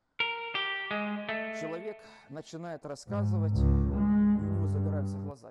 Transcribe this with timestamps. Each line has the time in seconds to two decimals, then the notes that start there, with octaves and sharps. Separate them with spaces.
0.20 A#4
0.55 G4
0.91 G#3
1.29 A3
3.08 G#2
3.56 C#2
3.96 G#3
4.44 G2